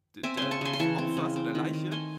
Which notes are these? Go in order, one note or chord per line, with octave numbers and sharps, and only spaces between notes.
C4 E5 G#5
C#3 G#5 C6
A5 C#6
C#3 G#5 C6
C6
E3 A5 C#6
C4
C#3
C4
D#3
D#3
A3 G#5 C6